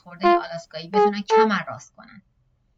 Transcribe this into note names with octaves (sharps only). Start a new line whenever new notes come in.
F4
G#4
A4